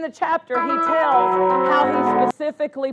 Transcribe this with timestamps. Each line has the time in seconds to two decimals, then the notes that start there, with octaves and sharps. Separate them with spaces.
0.54 E4
0.69 E5
0.86 B4
1.12 F#3
1.32 F#3
1.50 C4
1.66 F#4
1.81 G#2
1.93 B3
2.06 D3